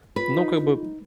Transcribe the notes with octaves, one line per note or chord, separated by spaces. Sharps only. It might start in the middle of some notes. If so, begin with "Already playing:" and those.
F4 B4
D#4